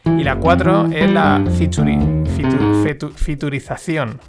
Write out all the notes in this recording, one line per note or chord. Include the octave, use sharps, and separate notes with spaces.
E3
F#1
F2
E3
G3
G2
F2
D2
D#2
F1
C3
G#2